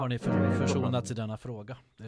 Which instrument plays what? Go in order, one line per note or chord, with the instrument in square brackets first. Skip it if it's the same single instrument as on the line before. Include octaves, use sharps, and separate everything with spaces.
[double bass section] G2 D#3 F#3 A#3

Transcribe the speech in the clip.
har ni för, försonats i denna fråga.